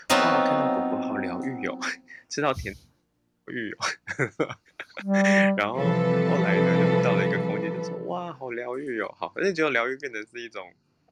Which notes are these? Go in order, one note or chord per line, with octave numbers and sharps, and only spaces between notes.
F#3 B3 C4 D#4 F4
G3
C3 E3 F3 G3 A4 B4